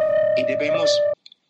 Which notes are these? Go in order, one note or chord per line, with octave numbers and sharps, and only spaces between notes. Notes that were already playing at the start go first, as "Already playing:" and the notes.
Already playing: D5 D#5
D#5
D5